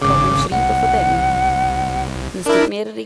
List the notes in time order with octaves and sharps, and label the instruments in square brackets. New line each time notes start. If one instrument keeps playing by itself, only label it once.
[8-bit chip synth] G#1 C#3 [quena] D6
[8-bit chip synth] C2 [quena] F#5
[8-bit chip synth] D4 E4 [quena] A#4